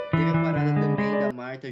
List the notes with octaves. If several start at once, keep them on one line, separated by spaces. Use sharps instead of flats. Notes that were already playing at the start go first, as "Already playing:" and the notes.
Already playing: B4 D5
E3
E3
D3
G#3
G#3
D5